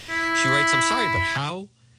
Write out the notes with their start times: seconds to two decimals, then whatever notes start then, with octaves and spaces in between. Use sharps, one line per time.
0.10 E4